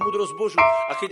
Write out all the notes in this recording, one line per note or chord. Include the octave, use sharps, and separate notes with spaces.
C#6
E5 A#5 C6 D6 C7 D7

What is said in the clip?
múdrosť Božu. A keď